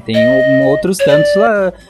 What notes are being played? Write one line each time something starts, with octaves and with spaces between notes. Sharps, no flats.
D#5
C#5
D5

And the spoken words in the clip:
Tem outros tantos lá,